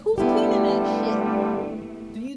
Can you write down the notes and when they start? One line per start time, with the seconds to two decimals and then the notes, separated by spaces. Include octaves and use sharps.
0.18 G2 D3 G3 A3 B3 E4 G4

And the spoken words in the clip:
who's cleaning that shit? Do you